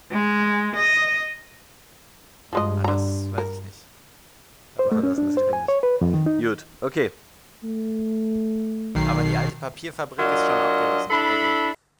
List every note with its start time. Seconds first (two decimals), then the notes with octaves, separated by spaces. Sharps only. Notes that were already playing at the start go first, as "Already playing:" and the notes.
0.12 G#3
0.76 D#5
2.53 G2 F3 G#3 D#5
2.84 D3 A#5
3.38 A#4
4.79 C5
4.92 A3
5.03 C#4
5.18 D4
5.37 C5
5.53 G#5
5.68 C#5
5.83 B4
6.01 F2
6.14 D#3
6.26 D#4
7.64 A3
8.95 B1 D#3 C7
10.19 F#3 D4 F4 A#4 D#5
11.09 D4 E4 A4 B5